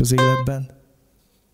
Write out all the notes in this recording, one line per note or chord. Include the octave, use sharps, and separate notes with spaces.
C5